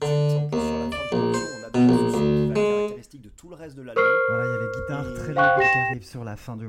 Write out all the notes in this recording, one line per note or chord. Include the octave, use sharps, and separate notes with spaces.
D3
D#2
D5
A#1
C5
B2
A#1
D2
G#3
A#4 C5 C#6 F6 C7
C5 F5 G5 C#6 F#6
G4 G5 A#6 E7